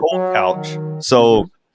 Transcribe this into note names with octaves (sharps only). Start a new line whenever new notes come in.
F#3
D#3